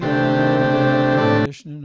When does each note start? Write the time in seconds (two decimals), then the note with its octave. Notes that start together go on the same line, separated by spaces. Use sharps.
0.01 C3 A3 D4 G4 C5
0.59 C3 A3 D4
1.11 C5
1.17 A2 A3 D4 A4 D5